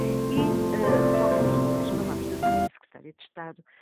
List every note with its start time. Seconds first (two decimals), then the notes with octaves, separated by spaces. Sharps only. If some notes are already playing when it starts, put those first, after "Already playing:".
Already playing: C2 C3 F3 A3 C5
0.35 C2 C3 F3 A3
0.83 C5
0.87 C2 C3 F3 A3 D5
1.13 E5
1.23 D5
1.31 C5
1.39 C2 C3 F3 A3 D5
1.91 E2 E3 G3
2.42 E2 E3 G3 F5